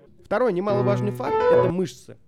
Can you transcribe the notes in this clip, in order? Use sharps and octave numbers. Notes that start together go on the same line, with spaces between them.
B2
A4
B4
B2 C#5